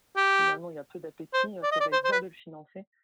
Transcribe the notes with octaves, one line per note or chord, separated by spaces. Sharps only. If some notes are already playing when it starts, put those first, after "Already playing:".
G4
C5
D5
D#5
D5
C5
C5
B4